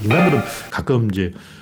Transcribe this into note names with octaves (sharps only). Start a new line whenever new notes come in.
G3 D#5 G5
D5 F5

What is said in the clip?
인간들은 가끔 이제